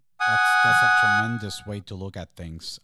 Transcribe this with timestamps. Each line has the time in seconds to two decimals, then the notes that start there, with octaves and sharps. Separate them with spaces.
0.20 F#5 G#5 D#6